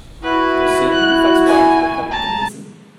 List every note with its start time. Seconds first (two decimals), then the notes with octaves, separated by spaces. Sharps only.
0.23 E4 F#4 B4
0.92 F#6
1.48 G#5
2.11 A5 A#5